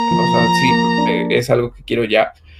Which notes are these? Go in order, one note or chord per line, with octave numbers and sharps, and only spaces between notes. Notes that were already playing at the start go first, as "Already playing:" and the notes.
Already playing: A#3 A#5
F3
F3
A#3
D4